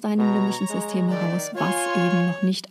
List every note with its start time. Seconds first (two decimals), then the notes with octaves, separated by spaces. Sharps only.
0.18 B2 C#5 A#5
0.70 G#3
1.10 D#3 D5
1.55 F4 C#5 F5 G#5 C6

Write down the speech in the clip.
deinem limbischen System heraus, was eben noch nicht